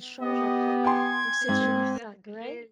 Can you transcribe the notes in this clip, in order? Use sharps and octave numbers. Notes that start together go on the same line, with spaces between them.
B3 G4 D#5
G5 G#5 C6 G#6
G#2 C4